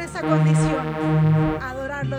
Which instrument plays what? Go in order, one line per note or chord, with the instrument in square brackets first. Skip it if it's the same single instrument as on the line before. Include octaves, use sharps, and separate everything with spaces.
[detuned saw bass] D#3